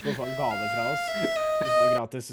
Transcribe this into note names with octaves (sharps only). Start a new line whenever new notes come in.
E5
F5
E5
D#5
D#5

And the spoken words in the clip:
skal du få en gave fra oss. Du får en gratis